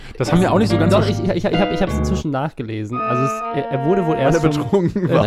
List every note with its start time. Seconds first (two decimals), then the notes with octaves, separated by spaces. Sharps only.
0.25 G#1 E2 A#2 D4 F#5
0.70 G3 A#3
1.53 D#4 B4 F5
1.87 D2 B2 G#3
2.93 A3 D#6
3.43 A#3